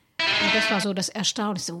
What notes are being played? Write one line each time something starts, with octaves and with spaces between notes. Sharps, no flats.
E4
G3
G#3
D#4
A3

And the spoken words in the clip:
Äh, Das war so das Erstaunlichste.